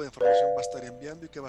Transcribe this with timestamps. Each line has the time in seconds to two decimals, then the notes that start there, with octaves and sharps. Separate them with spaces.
0.21 B4 D5 F5